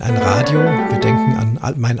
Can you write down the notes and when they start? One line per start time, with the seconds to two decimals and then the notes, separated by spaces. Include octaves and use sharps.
0.09 B3 B4
0.21 B3 B4
0.32 D4 D5
0.43 C#4 C#5
0.55 B3 B4
0.66 A3 A4
0.78 G3 G4
0.89 G3 G4
1.01 A3 A4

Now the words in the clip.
ein Radio, wir denken an mein